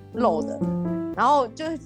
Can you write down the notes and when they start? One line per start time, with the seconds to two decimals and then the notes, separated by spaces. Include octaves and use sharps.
0.14 A3
0.38 C#4
0.61 F3
0.85 E4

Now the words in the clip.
露的。然后就